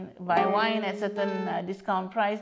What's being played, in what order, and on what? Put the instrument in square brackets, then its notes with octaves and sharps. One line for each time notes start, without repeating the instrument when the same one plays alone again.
[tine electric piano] G#3 G#4 [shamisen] G4 [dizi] D#5
[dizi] A4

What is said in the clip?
buy Mm-hmm. wine at certain uh, discount price.